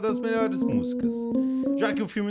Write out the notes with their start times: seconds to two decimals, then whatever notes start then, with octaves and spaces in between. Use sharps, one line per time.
0.09 B3
0.40 C4
0.62 A#3
0.72 B3
1.03 A#3
1.35 C4
1.66 C#4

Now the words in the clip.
das melhores músicas. Já que o filme